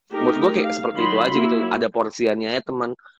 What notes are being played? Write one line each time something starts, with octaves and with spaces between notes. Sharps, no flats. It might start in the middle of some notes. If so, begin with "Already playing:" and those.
A3 D#4 G4 A#4
F5
D#3 F#3 F4 B5 C6
F#3 A#3 E4